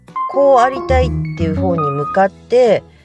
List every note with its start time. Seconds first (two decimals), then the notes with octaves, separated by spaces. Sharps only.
0.16 C6
0.34 F#4
0.58 C#6
0.76 F4
0.89 D#2
1.02 D#3
1.25 C#7
1.40 F#2
1.57 C#4
1.78 D#6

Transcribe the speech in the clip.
こうありたいっっていう方に向かって